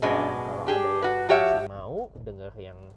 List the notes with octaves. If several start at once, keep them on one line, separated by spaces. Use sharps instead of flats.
F#2 B2 G#3 D4
D4 G4 G#4
F#4 B4
F3 F#4 G4 C#5 E5